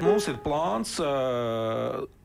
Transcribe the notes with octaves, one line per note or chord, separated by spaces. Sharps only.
G#4